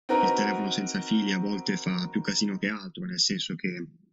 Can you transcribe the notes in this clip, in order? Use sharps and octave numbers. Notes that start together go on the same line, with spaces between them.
C4 D#4 F#4 A#4 B4 A#5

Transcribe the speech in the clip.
il telefono senza fili a volte fa più casino che altro, nel senso che